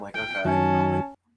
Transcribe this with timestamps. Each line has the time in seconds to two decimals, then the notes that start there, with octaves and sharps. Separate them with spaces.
0.15 G5
0.45 F#2 D#3 F#3 C#4 A5